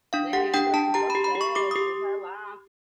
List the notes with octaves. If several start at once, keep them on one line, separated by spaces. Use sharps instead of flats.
D4 F5
G4 F#5
D4 G5
D4 A5
G4 A#5
B5
G4
B5
G4
C#6
G4 D6
G4 D#6